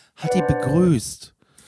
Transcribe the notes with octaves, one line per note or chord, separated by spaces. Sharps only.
D4 B4 C5 D5 F#5